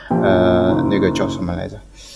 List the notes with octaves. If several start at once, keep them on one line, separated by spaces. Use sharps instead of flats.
A#1 A#2 F3 G4 G5
F#1 F#2 D#3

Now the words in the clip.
呃，那个叫什么来着？